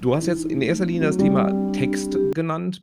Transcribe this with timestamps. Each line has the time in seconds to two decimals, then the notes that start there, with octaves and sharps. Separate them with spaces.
0.21 E3 D#4
0.37 D#4
0.51 A3
0.65 D#4
0.80 C4
0.95 D#4
1.00 F#3
1.09 C4
1.19 G3
1.25 C4
1.40 G4
1.54 D4
1.69 D4
1.83 G4
1.97 D4
2.12 G4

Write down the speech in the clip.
Du hast jetzt in erster Linie das Thema Text genannt.